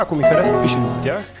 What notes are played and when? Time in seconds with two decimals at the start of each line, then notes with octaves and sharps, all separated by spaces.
0.22 E2 E5
0.33 D#5
0.43 B2 G#4
0.53 F#4
0.64 B2
0.84 E2